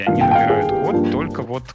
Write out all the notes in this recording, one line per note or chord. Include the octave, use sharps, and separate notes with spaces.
G2 D#3 A#3 D4 F4 F5
G5
G5
F5
G#4
G4
G2 F3 A#3 D4